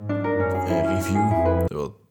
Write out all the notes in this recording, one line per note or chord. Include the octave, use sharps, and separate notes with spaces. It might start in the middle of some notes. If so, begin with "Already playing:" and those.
Already playing: G#2
D4
A#4
F#2 C#4
G#4
E4
C#4
C#4
G#4
F2 E4
B4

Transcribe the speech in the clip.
Uh, review. Dat,